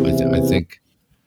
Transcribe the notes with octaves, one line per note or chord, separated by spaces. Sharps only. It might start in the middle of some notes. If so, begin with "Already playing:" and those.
Already playing: E2 C3 E3